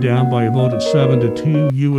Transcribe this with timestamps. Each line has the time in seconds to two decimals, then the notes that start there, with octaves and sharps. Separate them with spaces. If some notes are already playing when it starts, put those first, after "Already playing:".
Already playing: A#3 C#4 F#4
0.17 F#5
0.59 D#5
0.72 C#5
0.86 A#4
1.00 A#3 D#4 F#4 B4
1.54 C#5